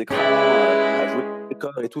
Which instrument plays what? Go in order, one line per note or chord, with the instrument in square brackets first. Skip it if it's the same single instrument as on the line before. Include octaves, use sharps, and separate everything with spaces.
[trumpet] G#3 [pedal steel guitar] C#4 G4 D5 [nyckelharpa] E4 B4 [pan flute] G#4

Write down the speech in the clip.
écrans, à jouer et tout.